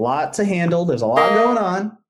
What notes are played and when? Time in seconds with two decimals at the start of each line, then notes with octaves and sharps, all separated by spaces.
1.17 A#3 D#5